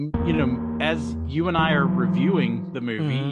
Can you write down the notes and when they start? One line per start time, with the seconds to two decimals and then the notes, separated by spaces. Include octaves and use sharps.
0.14 E2 A#3
1.59 E3 F#3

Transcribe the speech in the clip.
you know, as you and I are reviewing the movie, Mhm.